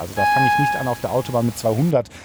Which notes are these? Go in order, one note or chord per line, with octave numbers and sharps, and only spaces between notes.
G#5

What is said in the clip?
Also da fange ich nicht an, auf der Autobahn mit 200